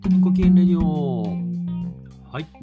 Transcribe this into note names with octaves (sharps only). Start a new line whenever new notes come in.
F#3
F#3
F3